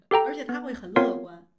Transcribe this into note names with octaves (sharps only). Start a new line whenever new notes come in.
G4 A4 G5 A#5
B3
B3 C4 F4 A#4 C#5 F5